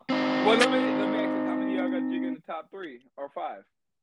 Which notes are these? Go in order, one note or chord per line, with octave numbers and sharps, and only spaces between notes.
C4 D#4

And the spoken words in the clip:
well, let me let me ask this: How many of y'all got Jigga in the top three or five?